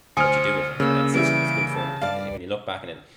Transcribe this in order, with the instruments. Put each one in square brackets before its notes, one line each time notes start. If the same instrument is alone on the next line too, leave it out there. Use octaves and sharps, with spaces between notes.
[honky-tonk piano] D2 D#6 D7 [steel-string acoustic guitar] C5 [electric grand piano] G#5 F6 [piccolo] C#7
[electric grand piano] C#3 [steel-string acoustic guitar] A#3 C#4 [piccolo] E6
[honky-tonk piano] E3 G3 E4 [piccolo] D7
[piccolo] A5
[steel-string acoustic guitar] G2 D5 [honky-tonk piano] F5